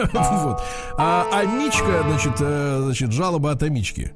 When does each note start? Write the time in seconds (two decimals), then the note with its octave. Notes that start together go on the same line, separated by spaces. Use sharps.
0.15 B4 E5 F#5 G#5 C#6 D#6
1.00 A3 A4 A#5
1.74 E2 G2 C6 D6